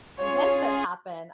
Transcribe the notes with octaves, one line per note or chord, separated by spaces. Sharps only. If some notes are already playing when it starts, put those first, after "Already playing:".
C#4 F4 G#4 C#5